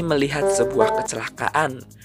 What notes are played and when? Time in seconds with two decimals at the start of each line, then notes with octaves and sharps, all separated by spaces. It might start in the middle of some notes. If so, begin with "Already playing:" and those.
0.42 G3
0.80 A3